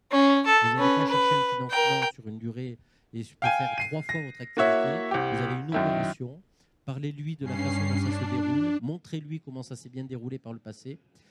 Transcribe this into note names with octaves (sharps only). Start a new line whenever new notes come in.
C#4
A4
C#4 B4
B4
A#4 G5
F5 G5 G#5
C7 D#7
A#6
A#3 E4 F#4 C#5 E5
C2 G4
F#2 D#3 E4
G2 C#4 C7
D4